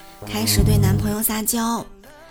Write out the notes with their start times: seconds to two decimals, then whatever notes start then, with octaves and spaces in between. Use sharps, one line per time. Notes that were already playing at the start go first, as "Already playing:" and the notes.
0.22 G#2
0.59 D3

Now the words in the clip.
开始对男朋友撒娇。